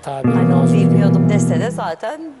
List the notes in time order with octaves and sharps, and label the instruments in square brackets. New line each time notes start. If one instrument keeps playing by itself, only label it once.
[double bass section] A#1 E3 G3 [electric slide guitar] B2 A#3